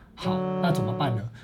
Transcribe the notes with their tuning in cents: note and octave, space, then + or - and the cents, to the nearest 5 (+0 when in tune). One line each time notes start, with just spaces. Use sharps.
D3 +0 F#3 +0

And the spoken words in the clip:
好，那怎么办呢？